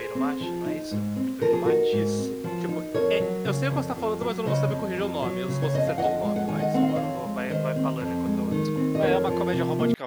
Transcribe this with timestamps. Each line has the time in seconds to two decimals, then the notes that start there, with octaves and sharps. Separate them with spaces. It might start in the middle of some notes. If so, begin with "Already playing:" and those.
Already playing: G#4 C5
0.15 C4
0.40 F3
0.66 D#4
0.91 G#2
1.16 C4
1.41 F3 A#4
1.53 G#4
1.65 D#4 F#4 A#4
1.92 G#2
2.19 C4
2.44 F3
2.69 D#4
2.94 F2 A#4 C#5
3.20 F#3
3.45 C#3
3.70 F2
3.95 F2
4.21 F#3
4.46 C#3 C5 D#5
4.71 F2
4.97 F2
5.22 F#3
5.48 C#3
5.62 C#5
5.73 F2 D#5
5.87 F5
5.98 F2 D#5 F#5
6.23 G#3
6.36 F#5
6.48 D#3 G#5
6.59 D#5 F#5
6.74 C4 F#5
6.82 F5
6.89 D#5
6.96 F2 C#5 F5
7.25 G#3
7.50 D#3 C5 D#5
7.76 C4
8.01 F2
8.26 G#3
8.51 D#3
8.77 C4
8.95 D#5
9.02 F2 A#4 C#5
9.28 F3
9.53 C3
9.79 A#3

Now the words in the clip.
Irumachi, não é isso? Kimi no Irumachi? Isso. Tipo, é, eu sei o que você tá falando, mas eu não vou saber corrigir o nome, ou se você acertou o nome, mas. Vou- vou- vai, vai falando enquanto eu descubro. Mas é uma comédia romântica